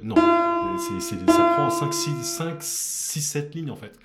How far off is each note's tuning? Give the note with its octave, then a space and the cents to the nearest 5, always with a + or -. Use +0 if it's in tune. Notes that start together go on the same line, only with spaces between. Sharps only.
F4 -45
F4 -45